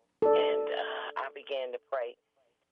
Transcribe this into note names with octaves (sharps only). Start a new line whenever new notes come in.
A4 D5